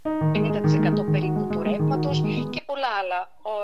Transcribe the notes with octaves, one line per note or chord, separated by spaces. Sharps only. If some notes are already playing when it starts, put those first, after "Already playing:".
D#4
D#3
G#3
G#3
D#3
G#3
G#3
D#3
F#4
G#3
G#3
G#3
D#3
F#4
D#3
G#3
B3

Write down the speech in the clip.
50% περίπου του ρεύματος και πολλά άλλα.